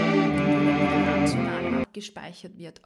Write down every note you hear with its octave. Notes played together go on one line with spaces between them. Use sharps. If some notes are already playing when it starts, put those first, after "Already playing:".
Already playing: E3 A3 D4 G4
E2 D3 G3 D4
F2 C3 F3 A#3